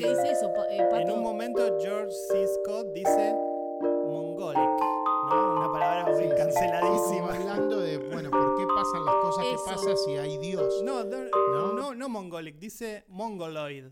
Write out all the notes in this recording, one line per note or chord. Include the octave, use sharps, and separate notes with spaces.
F4 C5 D5
F5
D#5
D#5
F4 C5 D5 F5
G4 A#4 D5
G4 A#4 D5
D4 F4 A#4 D5 D#5 G5
D4 F4 A#4 D5
D#4 A4 C5 G5 A#5
A5 C6
C6 D#6
D#4 A4 C5 A#5 D6
A5 C6
F5 A5
F4 A4 D5 D#5
D5
F5 A5
F4 A4 D5 A5 C6
D4 G4 C5
D4 G4 C5 A#5 D6
C6 D#6
G4 D5 A#5 D6
G4 D5
G4 A#4 D5
G4 A#4 D5 C6 D#6